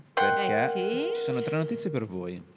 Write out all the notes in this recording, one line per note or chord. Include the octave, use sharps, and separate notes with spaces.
D#3 A#4 F#5 G5 C6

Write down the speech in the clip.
perché Eh sì. ci sono tre notizie per voi.